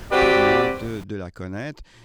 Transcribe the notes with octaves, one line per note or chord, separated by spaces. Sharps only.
C4 F#4 G4 B4 D5